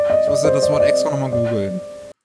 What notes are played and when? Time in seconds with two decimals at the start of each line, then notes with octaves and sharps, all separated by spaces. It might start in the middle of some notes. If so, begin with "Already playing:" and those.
Already playing: D5
0.10 D#5
0.28 D5
0.45 C5
0.63 D5
0.72 D#5
0.80 D5
1.33 D5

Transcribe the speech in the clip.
Ich musste das Wort extra nochmal googeln.